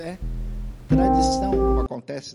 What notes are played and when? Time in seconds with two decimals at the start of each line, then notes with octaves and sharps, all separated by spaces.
0.21 E1
0.90 A#1 D#3 C4
1.52 A1 G4